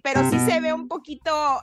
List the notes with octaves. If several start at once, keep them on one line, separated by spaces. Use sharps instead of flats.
C3
B2